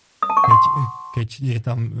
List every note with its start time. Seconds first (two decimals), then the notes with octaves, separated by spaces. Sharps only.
0.23 D#6
0.30 A5
0.37 C#6
0.44 F#5
0.51 C6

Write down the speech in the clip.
keď, keď je tam,